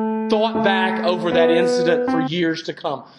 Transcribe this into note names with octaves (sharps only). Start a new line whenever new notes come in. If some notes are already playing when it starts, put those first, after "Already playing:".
Already playing: A3
A3
B3
C4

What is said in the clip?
thought back over that incident for years to come.